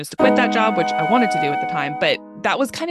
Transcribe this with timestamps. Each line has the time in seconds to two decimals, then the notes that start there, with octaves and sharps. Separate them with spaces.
0.19 G#3 B3 D#4 F#5